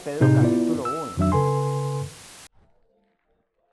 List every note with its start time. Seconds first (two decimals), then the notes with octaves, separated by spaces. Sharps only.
0.20 A2 C3 D#4 G#4 G6
0.41 B3 E4 F4 D5
0.85 E6
1.17 F2 D#3 F#3 D4 E5 E6
1.32 C#3 A4 B4 G#5 C6